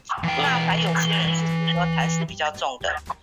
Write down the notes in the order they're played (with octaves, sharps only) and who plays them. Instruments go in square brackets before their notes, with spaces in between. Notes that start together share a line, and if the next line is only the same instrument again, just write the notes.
[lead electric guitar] E3 G5